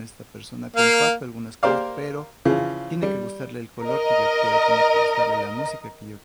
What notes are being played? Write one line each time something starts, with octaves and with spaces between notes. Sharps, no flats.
A#3 F5
A#3 G4 A#4 C5 D5 F5
C#3 E3 F3
G3
A#4 D#5